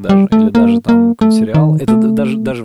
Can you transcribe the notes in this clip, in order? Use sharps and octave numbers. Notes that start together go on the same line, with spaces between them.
G3
A3
A#3
A#3
A3
D#3
A3